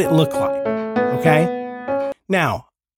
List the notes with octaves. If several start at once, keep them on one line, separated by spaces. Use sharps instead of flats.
C#4
C#4
A3
B3
B3
C#4